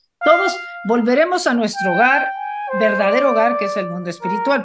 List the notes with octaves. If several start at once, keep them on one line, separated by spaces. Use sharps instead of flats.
F5
G5
G#5
C5
D5
A#4